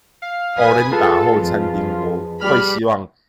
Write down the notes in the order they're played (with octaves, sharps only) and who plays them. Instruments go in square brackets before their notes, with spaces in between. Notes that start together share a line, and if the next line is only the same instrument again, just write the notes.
[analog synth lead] F5
[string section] B4 G#5 D#6
[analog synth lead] F4 [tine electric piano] G#4 B4 A5 [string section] A4
[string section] F2
[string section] G3 B5 [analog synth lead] F6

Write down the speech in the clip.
欧伦达或餐厅，我会希望